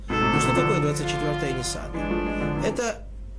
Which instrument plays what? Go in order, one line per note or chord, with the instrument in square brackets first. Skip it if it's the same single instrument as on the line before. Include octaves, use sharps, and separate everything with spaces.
[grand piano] G#2 B2 [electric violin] A4
[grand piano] A2 C3
B2 D3
C3 E3
D3 F3
[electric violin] F4
[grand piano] E3 G#3 [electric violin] D4
[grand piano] F3 A3
E3 G#3
D3 F3
C3 E3